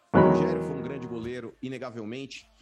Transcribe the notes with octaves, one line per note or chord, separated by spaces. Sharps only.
E2 D#3 F#3 G#3 A#4 B5